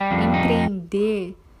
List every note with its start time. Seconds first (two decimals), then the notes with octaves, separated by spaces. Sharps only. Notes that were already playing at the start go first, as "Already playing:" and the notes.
Already playing: G3
0.11 F2
0.34 D#4